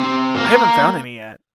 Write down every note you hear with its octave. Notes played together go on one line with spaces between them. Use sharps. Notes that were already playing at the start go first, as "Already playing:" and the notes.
Already playing: C3
A#3